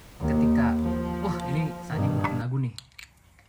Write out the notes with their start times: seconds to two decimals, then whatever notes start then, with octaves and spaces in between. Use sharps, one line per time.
0.19 D#2 D#3
0.83 F3
1.90 G2 D#3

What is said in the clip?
ketika wah ini saatnya gue bikin lagu nih,